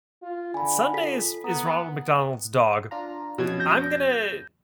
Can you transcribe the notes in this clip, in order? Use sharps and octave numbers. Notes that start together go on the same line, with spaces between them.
F4
D3 G#5 B5
F4 A4 B6
B3 A#5 D#6
D4 F4 A#5
F2 B2 C#4 G#6
G6 A#6